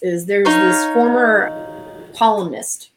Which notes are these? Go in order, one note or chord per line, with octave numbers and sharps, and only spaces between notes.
D#4 C#5 F5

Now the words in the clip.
is there's this former columnist